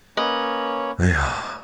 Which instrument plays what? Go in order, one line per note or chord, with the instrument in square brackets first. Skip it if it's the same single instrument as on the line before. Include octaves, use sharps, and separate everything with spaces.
[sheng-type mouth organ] A#3 C#4 C#5 [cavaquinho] B4 D#5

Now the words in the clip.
哎呀，